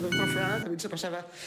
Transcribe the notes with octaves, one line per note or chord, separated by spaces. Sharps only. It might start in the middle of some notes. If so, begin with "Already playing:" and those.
Already playing: F#2 A#2
C3 D#3 F#6 C#7 F#7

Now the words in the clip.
doctor Fraga también se pasaba